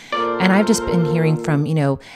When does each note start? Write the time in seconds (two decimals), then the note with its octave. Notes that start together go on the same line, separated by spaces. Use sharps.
0.12 A#2 A4 A#4 C5 D5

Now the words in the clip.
And I've just been hearing from, you know,